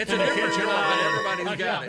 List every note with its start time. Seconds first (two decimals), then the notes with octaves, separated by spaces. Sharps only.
0.11 E3 G#3 E4 A#4 B5
0.83 C5 B5 C#6 A6 A#6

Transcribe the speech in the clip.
It's in a different kitchen drawer, but island. everybody's got